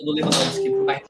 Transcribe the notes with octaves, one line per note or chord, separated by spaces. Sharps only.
E2
G4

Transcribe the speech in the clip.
do Lewandowski para o Bayern